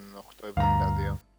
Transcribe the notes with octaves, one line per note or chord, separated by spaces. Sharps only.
D2 G2 F5 A#5